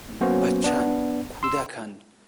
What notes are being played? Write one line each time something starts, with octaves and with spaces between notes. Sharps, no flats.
F#3 A#3 B3 C#4 F#4 C5
B3 D4
C6 E6